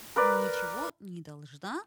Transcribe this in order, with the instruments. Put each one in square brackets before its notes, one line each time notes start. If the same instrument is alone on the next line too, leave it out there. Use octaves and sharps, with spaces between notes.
[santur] A#4 B4 D5